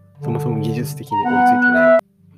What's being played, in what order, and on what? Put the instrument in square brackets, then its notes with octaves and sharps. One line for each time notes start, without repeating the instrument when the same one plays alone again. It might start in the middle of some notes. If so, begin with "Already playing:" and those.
[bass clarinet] D3
[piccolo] A#5
[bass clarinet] B3 [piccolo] F#5
[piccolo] F#6
E5